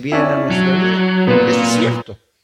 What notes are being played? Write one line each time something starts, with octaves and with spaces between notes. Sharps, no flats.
C#4 D4 E4
F#3
A#2 B3 F4 B4